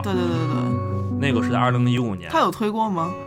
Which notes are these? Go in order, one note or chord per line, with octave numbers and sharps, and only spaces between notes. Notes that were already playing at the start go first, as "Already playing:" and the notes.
Already playing: G2
B3
B2
B3
G2
G2
B3
B3
B2
B2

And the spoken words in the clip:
对对对对对。那个是在二零一五年，他有推过吗？